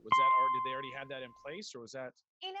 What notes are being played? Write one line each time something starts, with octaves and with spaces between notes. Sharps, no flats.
C6